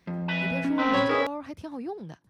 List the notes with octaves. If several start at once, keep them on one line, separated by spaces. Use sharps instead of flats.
F2
B4 E5 G#5
C#4
C4 D#4 A#4 B4
C#5 B5
E4 G#4 A#4 B4 D#5